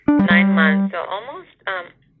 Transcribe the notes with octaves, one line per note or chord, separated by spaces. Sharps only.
D4
G3
G3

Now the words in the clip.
nine months, so almost um,